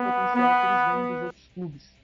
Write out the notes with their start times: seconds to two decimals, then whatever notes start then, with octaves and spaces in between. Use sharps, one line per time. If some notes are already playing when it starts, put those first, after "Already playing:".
Already playing: B3
0.36 B3